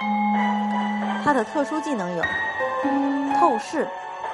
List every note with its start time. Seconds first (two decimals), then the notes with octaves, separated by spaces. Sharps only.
0.01 G#3
2.23 A#6
2.60 C5
2.83 C#4
3.31 G#5